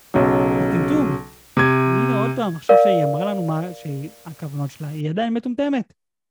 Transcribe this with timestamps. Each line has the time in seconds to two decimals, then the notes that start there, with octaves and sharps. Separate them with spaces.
0.14 B1 C#3 F#3
1.57 C3 G#6
2.69 A#4 D5 F5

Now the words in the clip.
זה טמטום. והנה עוד פעם, עכשיו שהיא אמרה לנו מה הכוונות שלה, היא עדיין מטומטמת.